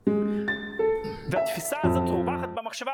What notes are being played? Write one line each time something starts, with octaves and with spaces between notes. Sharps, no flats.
G#3
A6
A4
E5
F2